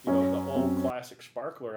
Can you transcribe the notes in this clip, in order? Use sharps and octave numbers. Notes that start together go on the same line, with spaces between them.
F#2 C#4
F#2 C4